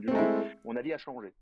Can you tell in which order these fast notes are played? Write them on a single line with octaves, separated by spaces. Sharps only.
C4 A3 G#3 E4